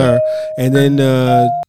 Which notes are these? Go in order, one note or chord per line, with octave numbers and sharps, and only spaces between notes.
D#5
D#3
F5